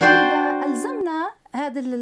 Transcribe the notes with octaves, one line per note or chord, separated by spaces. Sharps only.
D4 F#4 C5 D5 G5